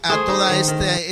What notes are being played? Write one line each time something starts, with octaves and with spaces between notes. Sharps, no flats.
A3 G#4 C5
D#4
D#3
D#3